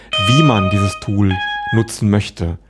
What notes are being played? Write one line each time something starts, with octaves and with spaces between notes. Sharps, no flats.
D#5
G#5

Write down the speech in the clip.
wie man dieses Tool nutzen möchte.